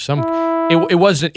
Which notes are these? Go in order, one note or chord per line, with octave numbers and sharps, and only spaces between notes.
E4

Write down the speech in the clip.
some. It, it wasn't.